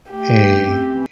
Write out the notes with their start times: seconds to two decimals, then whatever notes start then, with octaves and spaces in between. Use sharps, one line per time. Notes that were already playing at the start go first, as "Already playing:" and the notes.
0.10 A3 G4
0.37 F#2
0.63 C4
0.90 E3